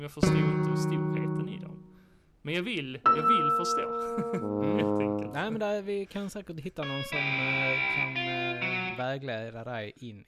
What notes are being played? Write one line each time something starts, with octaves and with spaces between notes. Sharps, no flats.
D#3 F#3
A#3 E6
G#2
C#5
E4 G4
F4
F#3